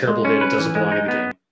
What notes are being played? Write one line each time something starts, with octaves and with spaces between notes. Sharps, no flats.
G#3
C#4
B4
E3
G#3
D#4
B3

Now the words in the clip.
terrible hit. It doesn't belong in the game.